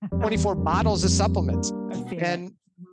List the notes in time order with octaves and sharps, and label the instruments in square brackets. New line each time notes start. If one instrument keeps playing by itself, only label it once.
[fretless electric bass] F2 [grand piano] G3
[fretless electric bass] E2
[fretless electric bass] F2 [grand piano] A#3 D4
[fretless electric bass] F2
E2
E2
[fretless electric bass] F2 [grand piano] G3
[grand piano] A#3 D4
B2